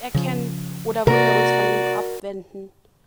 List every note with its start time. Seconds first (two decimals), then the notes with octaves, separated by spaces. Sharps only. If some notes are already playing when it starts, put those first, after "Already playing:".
0.14 C#3 F3
1.07 C3 A#3 F#4 A#4 D5